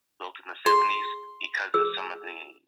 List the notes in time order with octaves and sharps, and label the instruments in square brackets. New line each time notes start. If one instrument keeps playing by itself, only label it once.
[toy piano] G#4 [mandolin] C6
[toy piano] G#4 E6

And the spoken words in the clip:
built in the 70s because of some of the